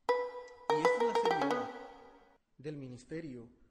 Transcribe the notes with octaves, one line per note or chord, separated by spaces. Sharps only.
B4
A#4
B4
A#4
A#4
A#4
G4
C#4
B3